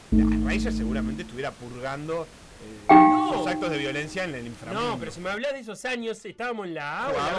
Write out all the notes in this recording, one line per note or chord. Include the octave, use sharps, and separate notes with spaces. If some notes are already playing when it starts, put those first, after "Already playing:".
G#1 A3 D#4
D#4 G4 F5 G5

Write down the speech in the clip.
Ranger seguramente estuviera purgando eh, No. sus actos de violencia en el inframundo. No, pero si me hablas de esos años, estábamos en la A o en la